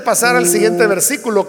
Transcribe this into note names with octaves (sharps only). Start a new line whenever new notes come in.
F3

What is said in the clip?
pasar al siguiente versículo